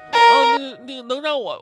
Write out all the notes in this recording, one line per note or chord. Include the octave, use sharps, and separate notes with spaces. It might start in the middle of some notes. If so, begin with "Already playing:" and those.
A#4